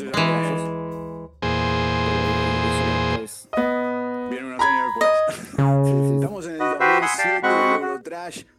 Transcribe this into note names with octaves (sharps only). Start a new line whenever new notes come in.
E3 G#3
E2 A#2 G#4 C5
B3 D#5
A#5 B5 G#6
D#5
C#3
F#4 B4 D#5
F#4 G4 B4 C5 E5
E5 F#5 G#5 B5 C6 D#6
G4 D5 F5 G5 A5
G#3 C4 F#4 F#5 B5 C#6
F#4